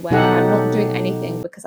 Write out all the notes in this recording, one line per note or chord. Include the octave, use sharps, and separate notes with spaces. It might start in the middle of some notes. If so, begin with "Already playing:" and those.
B2 F#3 D#4 G4 A4 F#5